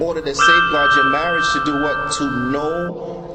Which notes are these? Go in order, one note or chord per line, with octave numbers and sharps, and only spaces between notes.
D6 E6 F6 G6 E7 G7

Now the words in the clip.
order to safeguard your marriage, to do what? To know